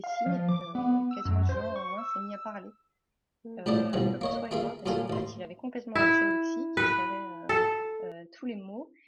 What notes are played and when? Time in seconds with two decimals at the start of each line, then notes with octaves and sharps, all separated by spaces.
0.04 F5
0.26 F3
0.49 D6
0.75 B3
1.11 E6
1.25 F#2
1.49 C5
1.76 C#6
1.98 E6
3.66 A#1 A2 A3 D4 D5 D#5
3.93 B1 E2 F3 G3
4.21 A#3 C#5 D#5
4.51 A#3 F4 G#4 E5 F5
4.86 F#2 A#2 F4 A4 A#4 G#5
5.10 A1 C6
5.95 E4
6.77 B4
7.49 A4